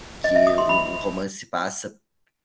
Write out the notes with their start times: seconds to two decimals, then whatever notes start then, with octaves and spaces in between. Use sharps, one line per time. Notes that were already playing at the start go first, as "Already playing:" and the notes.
0.24 D#5
0.35 E5
0.47 D#6
0.58 C6
0.69 B5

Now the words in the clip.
que o, o romance passa